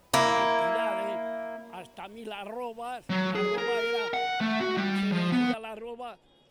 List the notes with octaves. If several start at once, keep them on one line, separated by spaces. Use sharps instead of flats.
A#3 E4
F#3
G#4
A#4
F#5
A3
F#4
G3
F3
B3